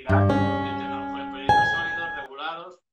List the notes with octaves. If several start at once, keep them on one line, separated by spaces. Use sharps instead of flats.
G2
C#4
G#5